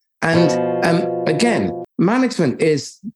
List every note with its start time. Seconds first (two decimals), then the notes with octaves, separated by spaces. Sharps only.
0.33 B2 F3